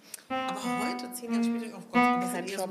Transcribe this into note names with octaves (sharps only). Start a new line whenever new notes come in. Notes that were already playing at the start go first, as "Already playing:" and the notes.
C4
B3
A#3
B3